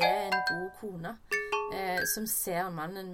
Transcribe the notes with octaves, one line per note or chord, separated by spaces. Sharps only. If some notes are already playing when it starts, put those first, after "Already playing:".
D5 D#5 F#5 G#5 A5
F#5 B5 G6
G6
G#4 A6 C#7
G#4 A5 C#6
G6 G#6